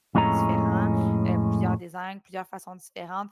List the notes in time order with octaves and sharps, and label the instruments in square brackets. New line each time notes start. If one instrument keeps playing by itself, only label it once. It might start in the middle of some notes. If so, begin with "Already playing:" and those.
[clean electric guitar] F2 A2 G#3 C#4 A#5